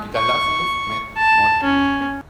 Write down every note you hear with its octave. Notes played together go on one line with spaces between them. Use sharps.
C#6
A5
C#4